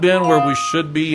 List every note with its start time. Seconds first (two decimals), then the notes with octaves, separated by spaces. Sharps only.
0.13 B5
0.24 F5
0.35 D#6